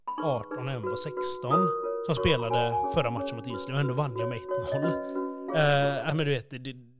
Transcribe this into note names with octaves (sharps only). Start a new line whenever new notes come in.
B5
D#4 G#4 B4 C#6
D#4 G#4 B4
F#4 B4
F#4 B4
F4 A#4 C#5 D#6
F4 A#4 C#5
F#4 A#4 C#5 C#6
B5
A#5
F#4 A#4 C#5 G#5
F#5
G#5
C#4 G#4 C#5
C#4 G#4 C#5
F#4 B4
F#4 B4
F#4 C#5
F#4 C#5
C#5
D#5
C#4 F#4 B4 D#5
C#4 F#4 B4
F4 G#4 C#5 F5
F4 G#4 C#5